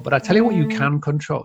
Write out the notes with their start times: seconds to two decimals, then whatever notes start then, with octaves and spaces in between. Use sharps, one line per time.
0.23 A3